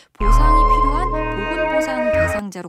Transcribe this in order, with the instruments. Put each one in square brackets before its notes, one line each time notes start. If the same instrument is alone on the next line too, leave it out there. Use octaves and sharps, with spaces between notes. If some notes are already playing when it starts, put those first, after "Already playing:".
[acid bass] D#1 [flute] C6
[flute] D#4
D#5
[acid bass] F2